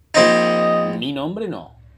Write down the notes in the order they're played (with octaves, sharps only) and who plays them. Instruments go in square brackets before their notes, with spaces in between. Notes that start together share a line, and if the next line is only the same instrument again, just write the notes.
[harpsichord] A#1 C4 D#4 [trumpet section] D#5